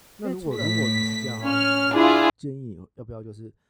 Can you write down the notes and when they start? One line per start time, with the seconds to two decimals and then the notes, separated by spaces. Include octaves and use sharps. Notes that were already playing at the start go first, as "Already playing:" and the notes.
0.55 A2 B6
1.43 C#4 F6
1.95 D4 E4 F4 G#4